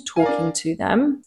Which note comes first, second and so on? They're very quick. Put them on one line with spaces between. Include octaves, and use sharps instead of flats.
G#5 F5 A#4 D5 D4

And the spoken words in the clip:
talking to them.